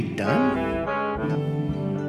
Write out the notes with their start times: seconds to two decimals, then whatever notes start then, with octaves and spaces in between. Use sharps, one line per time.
0.23 G#3 C#4
0.54 E3
0.85 G#3 C#4
1.17 A2